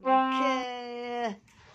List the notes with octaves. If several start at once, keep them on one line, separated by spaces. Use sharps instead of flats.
C4